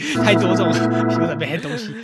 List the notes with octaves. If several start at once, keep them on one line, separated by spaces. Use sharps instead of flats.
A#2 A3 B3 E4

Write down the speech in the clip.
太多这种有的没的东西。